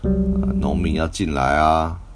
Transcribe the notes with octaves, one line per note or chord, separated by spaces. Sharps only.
C2 F#3 G3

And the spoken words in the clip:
农民要进来啊，